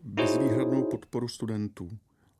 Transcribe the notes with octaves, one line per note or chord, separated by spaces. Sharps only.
D#4 E4 F#4 G#4 C5 C#5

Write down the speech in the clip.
bezvýhradnou podporu studentů.